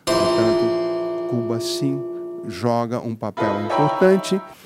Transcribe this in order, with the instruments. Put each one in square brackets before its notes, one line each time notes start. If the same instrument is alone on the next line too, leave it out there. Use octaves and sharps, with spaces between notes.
[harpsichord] A#1 E3 C5 C6
[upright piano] E4 F4 A4 B4 C5 D#5
D#4 C#5 E5 G5 A#5 B5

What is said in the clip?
Portanto, Cuba, sim, joga um papel importante